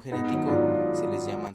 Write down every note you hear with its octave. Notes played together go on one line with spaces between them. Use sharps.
G#2 B3 D#4
D#3 F#3
G#2 D4 F4